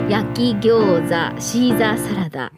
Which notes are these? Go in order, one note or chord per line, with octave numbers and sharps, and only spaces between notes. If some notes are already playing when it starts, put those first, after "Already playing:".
Already playing: C2 A#2 F3 D4
C2 A#2 F3 D4
C2 A#2 F3 D4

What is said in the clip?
焼き餃子、シーザーサラダ。